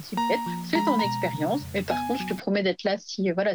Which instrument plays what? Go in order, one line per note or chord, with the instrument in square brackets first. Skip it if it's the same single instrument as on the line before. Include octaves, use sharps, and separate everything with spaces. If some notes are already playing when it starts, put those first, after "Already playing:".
[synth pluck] A#3 [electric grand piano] A#5
[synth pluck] F3
[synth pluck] G#3 [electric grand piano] A#5
[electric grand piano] B5
[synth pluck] B2 [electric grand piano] A#5
[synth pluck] C#3
F2
[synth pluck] B3 [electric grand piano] G#5
[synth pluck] F#3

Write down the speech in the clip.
petit bête, fais ton expérience, mais par contre, je te promets d'être là si, voilà,